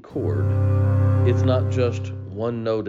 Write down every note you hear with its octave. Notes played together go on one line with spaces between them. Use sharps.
G2 C3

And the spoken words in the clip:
chord. It's not just one note